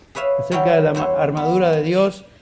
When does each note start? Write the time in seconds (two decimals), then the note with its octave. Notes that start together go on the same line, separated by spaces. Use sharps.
0.15 G#4 B4 C#5 E5 F5
0.51 F#3 G3 E4 C#5 F5 G5
0.95 E2 E4 C5 C#5
1.37 B3
1.73 G#5